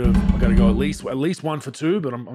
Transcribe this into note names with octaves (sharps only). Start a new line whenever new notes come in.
G3
G#3
A3
G3
G3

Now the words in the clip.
of I got to go at least at least one for two, but I'm, I'm